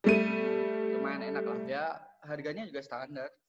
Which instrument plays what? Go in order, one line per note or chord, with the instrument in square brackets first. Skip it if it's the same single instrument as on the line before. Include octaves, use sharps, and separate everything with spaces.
[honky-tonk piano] G3 A3 D#7